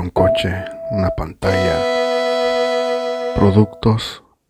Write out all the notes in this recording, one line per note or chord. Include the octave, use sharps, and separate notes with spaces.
E5
B3 E5